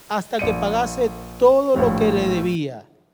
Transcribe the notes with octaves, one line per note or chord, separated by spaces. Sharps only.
A#1 D5 C#7 D#7
A#1 A2 G3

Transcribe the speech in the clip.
hasta que pagase todo lo que le debía.